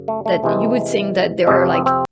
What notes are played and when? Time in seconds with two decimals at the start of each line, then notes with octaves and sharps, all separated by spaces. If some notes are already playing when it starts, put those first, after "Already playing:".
Already playing: F#2 C#3
0.08 A3
0.26 A3
0.43 E2 C3 E3 G#3
1.47 F2 C3 F3 G#3
1.74 C4
1.86 C4